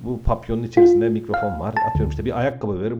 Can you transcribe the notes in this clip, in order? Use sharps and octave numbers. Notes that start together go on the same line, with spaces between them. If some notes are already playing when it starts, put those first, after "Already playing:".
F4
F5
A5
D2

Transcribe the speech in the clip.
Bu papyonun içerisinde mikrofon var. Atıyorum işte bir ayakkabı verir.